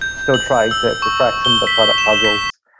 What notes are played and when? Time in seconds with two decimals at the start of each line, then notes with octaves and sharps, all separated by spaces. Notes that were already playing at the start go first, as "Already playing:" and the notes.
0.01 G6
0.34 F#7
0.71 E6
1.02 C#6
1.45 G7
1.67 B6
1.98 E7
2.25 B6